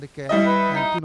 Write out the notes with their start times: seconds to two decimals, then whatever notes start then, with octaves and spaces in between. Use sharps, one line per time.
0.29 G3 E4 D#5
0.46 B4
0.75 D#4